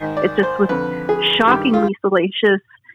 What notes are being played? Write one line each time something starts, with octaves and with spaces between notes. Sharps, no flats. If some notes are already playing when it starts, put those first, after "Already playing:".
Already playing: G#2 D#3 D#5
D5
C5
F2 D3 B4
G#4
G2 D#3 G4
F4